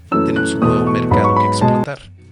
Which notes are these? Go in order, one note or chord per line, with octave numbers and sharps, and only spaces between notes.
F#2 E3 A3 E6
F#6
E2 B2 A3 D#6
C#6
G#2 F#3 B3 B5
C#6
B5
B2 G#3 A5